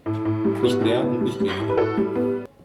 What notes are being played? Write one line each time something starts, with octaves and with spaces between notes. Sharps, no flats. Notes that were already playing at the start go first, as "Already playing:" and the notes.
A2
A2
G3
B3 F#4
A2
B3
G3
G3
A2
B4
A2 F#4 A4
G3
B3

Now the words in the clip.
Nicht mehr und nicht weniger.